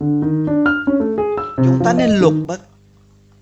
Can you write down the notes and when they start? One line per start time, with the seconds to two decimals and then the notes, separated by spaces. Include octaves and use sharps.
0.01 D3
0.22 D#3
0.47 D4
0.66 F6
0.87 C#4
1.00 A3
1.18 G#4
1.37 E6
1.58 C3
1.80 F3
1.97 D#5
2.21 D#3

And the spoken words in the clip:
Chúng ta nên luộc bớt